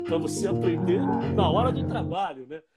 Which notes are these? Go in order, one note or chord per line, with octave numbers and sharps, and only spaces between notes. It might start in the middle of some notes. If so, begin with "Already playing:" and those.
Already playing: F4
G#2
D#3
A#3
A#2
A#2
F#3
C#4
A#3
F#1
F2
D#3